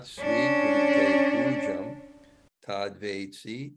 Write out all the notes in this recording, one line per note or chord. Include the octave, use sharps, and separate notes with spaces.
C#4 D4